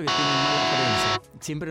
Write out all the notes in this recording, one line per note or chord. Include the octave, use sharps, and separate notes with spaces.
E4 F#4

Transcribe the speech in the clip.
que tienen mala prensa. Siempre